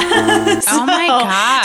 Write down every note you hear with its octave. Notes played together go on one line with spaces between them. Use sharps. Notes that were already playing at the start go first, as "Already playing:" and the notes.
Already playing: F4
A2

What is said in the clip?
so, oh my god!